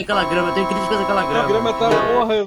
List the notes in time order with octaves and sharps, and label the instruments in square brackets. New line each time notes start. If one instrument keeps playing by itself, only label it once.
[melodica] C4 E4 C#6
[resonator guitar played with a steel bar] F3 G#3 A3